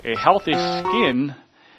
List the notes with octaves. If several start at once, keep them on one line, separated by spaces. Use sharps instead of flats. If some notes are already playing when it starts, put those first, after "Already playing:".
E6
F3 F4 F#5
F#4 A#5 C#6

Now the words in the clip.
A healthy skin